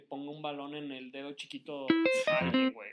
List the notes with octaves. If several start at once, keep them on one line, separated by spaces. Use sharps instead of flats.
E4
C5
D#5
F2
C4